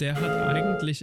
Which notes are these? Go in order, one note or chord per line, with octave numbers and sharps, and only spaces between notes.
A1 G#4 F5